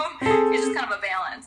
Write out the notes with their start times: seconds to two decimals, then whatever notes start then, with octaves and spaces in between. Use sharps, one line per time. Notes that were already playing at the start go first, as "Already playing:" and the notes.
0.21 C4
0.26 A4
0.30 G#4